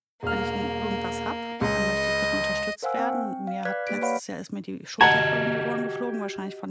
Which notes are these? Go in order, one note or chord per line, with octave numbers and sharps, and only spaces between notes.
E1 A#3 F6
C#2 D#5
A#4 C5 F5 F#5 G#5 E6
C4 G5
F5
B4 D5 F#6 G#6 B6
A#3 G4 B6 D7
B4 C#5 D5 F5 F#5 B5
F#4 G4 D#5 F#5 A5 A#5 G#6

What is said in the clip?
wenn ich irgendwas habe, dann möchte ich bitte unterstützt werden. Mir hat letztes Jahr ist mir die Schulter voll um die Ohren geflogen, wahrscheinlich von